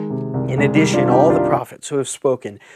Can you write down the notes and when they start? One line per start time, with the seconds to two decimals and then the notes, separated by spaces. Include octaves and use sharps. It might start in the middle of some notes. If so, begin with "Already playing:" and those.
Already playing: D#3 G#3
0.10 C3
0.34 C2
0.57 C2 G#3
0.75 G3
0.82 D#3
0.94 D4 F4
1.06 C3
1.11 D#4 G4
1.29 C2 D4 F4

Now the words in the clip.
In addition, all the prophets who have spoken,